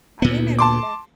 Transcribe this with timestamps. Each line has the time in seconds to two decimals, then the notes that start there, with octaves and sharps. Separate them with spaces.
0.22 D2 A#2 B3
0.59 A5 C6 D6